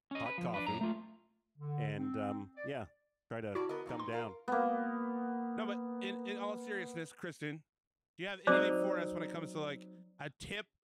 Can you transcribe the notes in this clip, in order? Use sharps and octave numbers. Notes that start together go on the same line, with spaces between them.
C#4 D#5
B4
F3
D4 B4
F#2 A#5
A3 F4
D3
C4
D5
B2 E4 F#4 D5 A5
B3 A#4 D#5
F2 B2 D#4
C6
F4 A#4
A#3 B3
F#3 C4 D#4 C5 D5 D6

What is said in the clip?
hot coffee, and um, yeah, try to come down. No, but in, in all seriousness, Kristen, do you have anything for us when it comes to like a tip